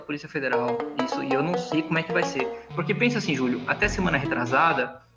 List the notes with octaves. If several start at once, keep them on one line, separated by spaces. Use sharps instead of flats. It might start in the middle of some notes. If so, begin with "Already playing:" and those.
A#4
A#3
D3
E4
C#4
C4
B3
E4
E4
A#3
C#4
A#3
D3
A#2 E3 G4
F1
E4
G#4 A#4 F5